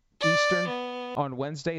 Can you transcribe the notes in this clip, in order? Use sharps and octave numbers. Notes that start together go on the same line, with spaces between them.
D5
B3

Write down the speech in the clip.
Eastern on Wednesday.